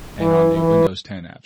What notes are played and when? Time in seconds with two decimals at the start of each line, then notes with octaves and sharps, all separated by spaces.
0.20 E3
0.53 E3